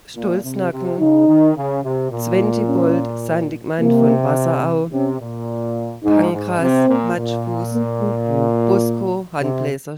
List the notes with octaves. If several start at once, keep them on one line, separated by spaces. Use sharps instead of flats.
A#2
C3
C3
C#3 D#4
D#3
C#3
C3
A#2
C#4
C3 A#3
C3 C#4
A#2
G#2 D#4
G#2
C3 C4
A#2
A#2
A#3
G#3
C#3
C3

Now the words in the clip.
Stolznacken, Zwentibold Sandigmann von Wasserau, Pankras Matschfuß, Busko Handbläser